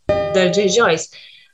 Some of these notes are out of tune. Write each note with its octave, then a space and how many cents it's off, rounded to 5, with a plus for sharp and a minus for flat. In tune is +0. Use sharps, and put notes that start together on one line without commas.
G4 +25 D#5 -40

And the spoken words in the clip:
das regiões.